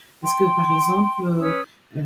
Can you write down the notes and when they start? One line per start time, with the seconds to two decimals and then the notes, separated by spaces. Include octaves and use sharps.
0.23 G5 C6
1.40 C#4 B4 D#6 E6